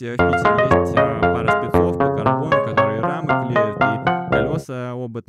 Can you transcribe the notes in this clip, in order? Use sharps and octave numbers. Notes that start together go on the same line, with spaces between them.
F2 F5
F5
G#3 F5
D#5
F2 C#5
C#3 D#5
F2 F5
G#3 F5
F2
C#3
C3
G#3 C#5
C3 C#5
F3
C3 F5
G#3 D#5
C3 F5
F3 F#5
C#2 F5